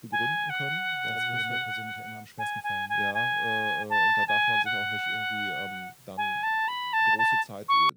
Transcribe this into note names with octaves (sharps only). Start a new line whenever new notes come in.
G#5
F#5
G#5
G#5
G#5
G#5
A5
G#5
F#5
G#5
A5
B5
A5
A5
C#6